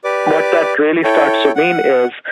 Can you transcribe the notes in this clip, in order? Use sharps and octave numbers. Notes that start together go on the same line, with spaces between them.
G4 B4 D5 D6
E4 A4 C#5 G5
F#5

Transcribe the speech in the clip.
what that really starts to mean is